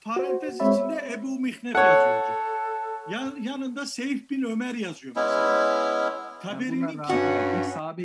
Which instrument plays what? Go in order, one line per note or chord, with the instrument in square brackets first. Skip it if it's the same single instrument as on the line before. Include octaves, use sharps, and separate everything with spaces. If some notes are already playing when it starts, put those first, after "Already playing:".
[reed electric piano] F#4 C5
G#3 C4 C#5 E5 B5
[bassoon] A4 [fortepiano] C#5 F#5
[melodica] G#3 B3 C#4 E4
[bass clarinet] G2 [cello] C#4 [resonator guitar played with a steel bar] F#4